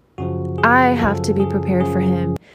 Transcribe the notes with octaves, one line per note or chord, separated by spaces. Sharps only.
F#2 C#3 F3 F#4
G#4
F#2 C#3 F3 A4
G#4
F#2 C#3 F3 G#4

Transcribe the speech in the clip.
I have to be prepared for him.